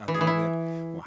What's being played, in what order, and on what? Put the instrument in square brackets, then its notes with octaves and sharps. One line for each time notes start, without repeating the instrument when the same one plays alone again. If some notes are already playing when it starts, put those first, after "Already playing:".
[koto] E3
G#4
E3
E4